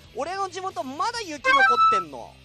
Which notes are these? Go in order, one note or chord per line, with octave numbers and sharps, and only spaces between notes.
C5
C#6
G5
E6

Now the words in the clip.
俺の地元まだ雪残ってんの。